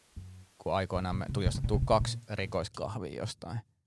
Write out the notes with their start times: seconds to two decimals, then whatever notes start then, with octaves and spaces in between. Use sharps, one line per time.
0.16 F#2
0.95 G#2
1.12 A#2
1.29 C3
1.46 A#2
1.55 C3
1.64 A#2
1.74 C3
1.82 A#2
1.91 C3
2.00 A#2